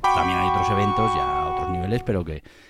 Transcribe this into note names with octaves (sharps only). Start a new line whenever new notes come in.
F#4 G5 B5 C#6 D6